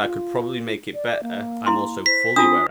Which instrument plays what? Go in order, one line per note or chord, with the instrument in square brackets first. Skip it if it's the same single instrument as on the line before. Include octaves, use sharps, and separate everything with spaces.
[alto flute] F4
D5
A#3
[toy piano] E4 C6
[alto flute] C5 [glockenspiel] B6
[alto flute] C4 [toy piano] D4 F4 A5 [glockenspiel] D#6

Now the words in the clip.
I could probably make it better, I'm also fully aware